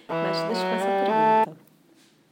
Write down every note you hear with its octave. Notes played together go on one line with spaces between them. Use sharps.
E3
F#3
G3
A3